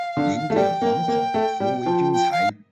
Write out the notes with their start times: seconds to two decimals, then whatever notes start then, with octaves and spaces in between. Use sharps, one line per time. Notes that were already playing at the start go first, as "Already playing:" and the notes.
Already playing: F5
0.17 D3
0.50 A3
0.56 G3 G5
0.82 A#3
1.08 A#3
1.34 A3
1.60 G3
1.86 F3
2.13 G5
2.32 F5